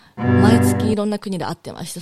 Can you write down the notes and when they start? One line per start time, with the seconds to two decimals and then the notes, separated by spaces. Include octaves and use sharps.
0.19 G2 B2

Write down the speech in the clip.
毎月いろんな国で会ってました。